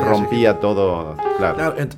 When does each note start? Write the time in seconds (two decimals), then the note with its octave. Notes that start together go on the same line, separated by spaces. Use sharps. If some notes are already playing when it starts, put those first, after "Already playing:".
Already playing: G#4
1.19 G#4
1.25 G4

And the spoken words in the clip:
rompía todo, claro. claro